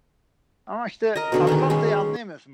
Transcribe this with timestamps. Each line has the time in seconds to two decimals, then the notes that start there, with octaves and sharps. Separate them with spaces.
1.16 A#4 D#5
1.32 B2 D3 D#3
1.47 D#3 B3 D#4 G#4
1.70 G#3 C#4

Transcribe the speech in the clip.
Ama işte Atlanta'yı anlayamıyorsun.